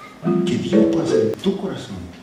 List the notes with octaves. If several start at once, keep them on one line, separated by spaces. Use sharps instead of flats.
E3 F3 G3 A3 C4 F4
E4 G#4 B4 C#5 D5
F#4 G4 A4 A#4 C5